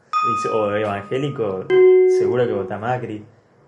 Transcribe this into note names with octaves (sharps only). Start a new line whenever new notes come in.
D#6
F#4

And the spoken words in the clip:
y o evangélico, seguro que vota Macri.